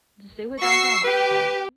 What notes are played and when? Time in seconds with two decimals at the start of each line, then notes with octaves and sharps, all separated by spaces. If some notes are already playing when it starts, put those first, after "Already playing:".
0.62 F#4 C#6 E6 C7
1.04 G4 B4